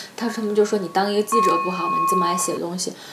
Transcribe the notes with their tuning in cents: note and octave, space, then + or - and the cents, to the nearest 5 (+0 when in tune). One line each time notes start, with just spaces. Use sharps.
C#6 +10
C#6 -30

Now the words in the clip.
他他们就说你当一个记者不好吗？你这么爱写东西，